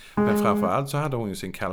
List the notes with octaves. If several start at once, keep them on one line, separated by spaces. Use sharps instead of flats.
G#3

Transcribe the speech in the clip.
Men framförallt så hade hon ju sin